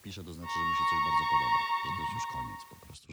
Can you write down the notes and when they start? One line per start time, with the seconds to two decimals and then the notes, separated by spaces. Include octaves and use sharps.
0.45 A#5 C#6